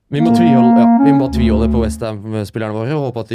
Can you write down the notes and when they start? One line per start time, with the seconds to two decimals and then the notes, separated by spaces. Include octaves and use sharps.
0.17 A#3
0.98 C#4
1.26 D2